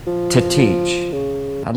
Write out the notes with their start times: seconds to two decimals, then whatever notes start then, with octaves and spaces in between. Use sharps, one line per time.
0.07 F3
1.12 C#3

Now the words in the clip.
to teach. I'd